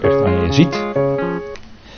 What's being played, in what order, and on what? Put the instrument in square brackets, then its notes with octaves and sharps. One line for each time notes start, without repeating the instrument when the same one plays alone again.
[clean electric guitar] C#3 [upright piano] G#4 C#5
[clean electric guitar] G#3 F4
C#3
G#3 F4
[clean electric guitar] C#3 [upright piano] G#4 C#5
[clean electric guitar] F3 C#4